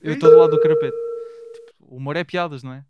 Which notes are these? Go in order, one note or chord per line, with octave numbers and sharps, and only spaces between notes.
A4 A#4